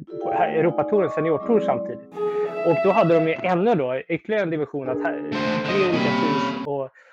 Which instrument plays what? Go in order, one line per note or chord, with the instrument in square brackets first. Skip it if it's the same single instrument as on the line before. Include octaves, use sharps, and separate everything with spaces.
[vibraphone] E4 F4 G4 A4 D5
E4 F4 G#4 B4 F5 G5
A3 F4 F#5
D#4 D5 G#5
D#5 C#6 D6
F#3 G#3 C4 E4 G#4 D5
[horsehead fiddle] G#4
E5
[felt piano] D4 G#4 A#4
[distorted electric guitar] A3 C5
[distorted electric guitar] D3 D#5 [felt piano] E7
[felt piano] C3 G3 A#3 [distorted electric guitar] C#4 B5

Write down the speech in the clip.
Europatouren seniortour samtidigt. Och då hade de ju ännu då ytterligare en division, att tre olika tees och